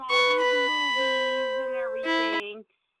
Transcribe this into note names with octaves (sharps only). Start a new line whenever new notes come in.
B4 C#6
B5
C5
E4